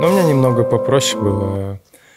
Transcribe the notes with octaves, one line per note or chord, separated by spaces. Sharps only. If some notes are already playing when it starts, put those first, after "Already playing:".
Already playing: G3 C5 D5 E5
B2
G3 C5
G3
A2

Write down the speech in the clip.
Ну, у меня немного попроще было.